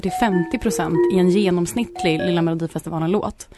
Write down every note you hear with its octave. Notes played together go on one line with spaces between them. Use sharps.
F#5
E4
A#4
F4
F#5
D5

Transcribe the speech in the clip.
till 50% i en genomsnittlig Lilla Melodifestivalen-låt.